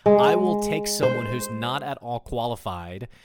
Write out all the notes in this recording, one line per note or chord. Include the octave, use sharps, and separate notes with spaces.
G#3
C5